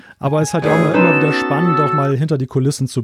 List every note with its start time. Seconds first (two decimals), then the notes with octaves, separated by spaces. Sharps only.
0.23 G#5
0.62 D2 A2 E3 G#4
0.94 B3 C#4 D#4 F#4 A4 B4 C6 E7
1.24 A6
1.65 E6